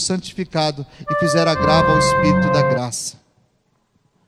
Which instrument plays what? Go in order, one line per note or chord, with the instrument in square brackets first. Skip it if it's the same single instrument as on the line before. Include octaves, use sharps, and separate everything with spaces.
[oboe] D5
[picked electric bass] F1 E2 G3 [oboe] C5
[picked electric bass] B1 C#3
G1 F#3
[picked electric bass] C#3 F3 [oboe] C5